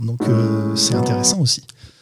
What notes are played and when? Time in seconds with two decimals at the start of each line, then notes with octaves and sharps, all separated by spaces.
0.20 A2 G#3 C#4
0.90 B2 F#3 B3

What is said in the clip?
Donc euh, c'est intéressant aussi.